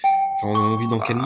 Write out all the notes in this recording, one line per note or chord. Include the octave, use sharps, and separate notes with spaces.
G5
C#6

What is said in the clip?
on vit dans quel ah.